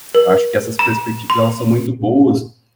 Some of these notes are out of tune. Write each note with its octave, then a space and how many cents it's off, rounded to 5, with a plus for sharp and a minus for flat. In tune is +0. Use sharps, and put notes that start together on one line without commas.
A#4 +40
A#5 +45
C6 -25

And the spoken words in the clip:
Acho que essas perspectivas elas são muito boas